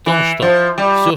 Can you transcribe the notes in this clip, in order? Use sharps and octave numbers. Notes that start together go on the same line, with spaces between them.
E3
F3
G3